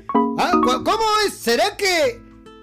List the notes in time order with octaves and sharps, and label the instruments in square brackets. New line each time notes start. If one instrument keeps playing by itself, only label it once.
[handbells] C#6
A#3 C#4 G#4 B5
A#3 D#4 F#4 D#6
C#6